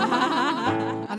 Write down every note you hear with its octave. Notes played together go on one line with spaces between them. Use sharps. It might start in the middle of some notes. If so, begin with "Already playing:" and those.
Already playing: C#3 F3 G#3 A#3
A2 E3 A3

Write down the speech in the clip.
und